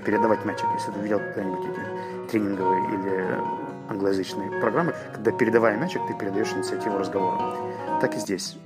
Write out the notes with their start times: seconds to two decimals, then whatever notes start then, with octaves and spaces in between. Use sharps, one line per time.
0.02 B4
0.12 A#4
0.21 A#2 G#4
0.34 B4
0.46 A#2 C#5
0.57 A#4
0.69 F3 B4
0.93 F3
1.17 B2 C#5
1.42 F#3
1.65 F#3 B4
1.75 C#5
1.85 F#3 B4
2.13 B2
2.36 B2
2.53 B4
2.60 B2 A#4
2.85 B2
3.08 F#3 B4
3.21 C#4
3.33 F#3 A#4
3.45 B4
3.57 C#3
3.81 F#3
4.05 B2
4.29 F#3
4.52 F#3 C#5
4.64 D#5
4.76 B2 C#5
4.88 D#5
5.00 C#3 D#5
5.24 F#3
5.47 F#3
5.71 F#3 C#4
5.95 A#2 A#3
6.20 A#2
6.33 F#4
6.43 F#3 G#4
6.67 A#2 F4
6.79 D#4
6.91 A#2 B3
7.15 A#2 A#3
7.39 F#3 B3
7.63 F#3
7.79 C#4
7.86 F3 D#4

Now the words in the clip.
передавать мячик, если ты видел когда-нибудь эти тренинговые или англоязычные программы, когда передавая мячик, ты передаешь инициативу разговора. Так и здесь.